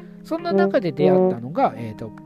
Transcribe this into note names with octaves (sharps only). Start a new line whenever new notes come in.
G3
F#3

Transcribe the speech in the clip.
そんな中で出会ったのが、えーと、